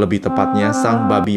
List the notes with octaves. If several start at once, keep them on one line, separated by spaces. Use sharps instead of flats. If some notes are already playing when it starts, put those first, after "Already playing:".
C4
D4
C4
A#3
C4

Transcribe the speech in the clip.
lebih tepatnya sang babi